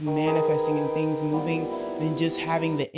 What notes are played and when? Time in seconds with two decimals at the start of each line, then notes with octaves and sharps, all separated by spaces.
0.06 D#3 A#4
0.26 D#4 G#4 B4
0.71 G5
1.32 G3 B3 C4 F4
1.71 E4
2.50 A#5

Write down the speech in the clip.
manifesting and things moving than just having the